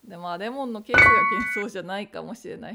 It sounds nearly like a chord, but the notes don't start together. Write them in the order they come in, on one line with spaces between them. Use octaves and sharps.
F#6 C#7 B6 C#6